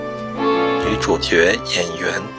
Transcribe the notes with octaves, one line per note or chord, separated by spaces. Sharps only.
C#4 F4 A4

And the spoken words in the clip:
女主角演员